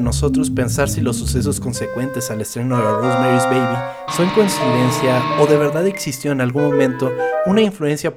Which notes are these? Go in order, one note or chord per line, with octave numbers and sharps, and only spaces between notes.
C#2
C4
A1
A#1
G#2
A#3
C#2
G2
C5
B4 C#5 D#5
C4 F5 A#5 D6
C#5 F#5
D#3 D4
A4 D#5 E5
D5
C7
B4
A4
E4
B4
G5
D#5
C3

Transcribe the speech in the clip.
nosotros pensar si los sucesos consecuentes al estreno de Rosemary's Baby son coincidencia o de verdad existió en algún momento una influencia